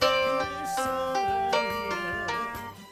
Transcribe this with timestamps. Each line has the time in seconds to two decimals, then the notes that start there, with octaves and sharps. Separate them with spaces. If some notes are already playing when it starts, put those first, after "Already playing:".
0.01 C4 D5
0.40 G4
0.77 C4
1.15 G4
1.53 A#3 D5
1.91 F4
2.28 A#3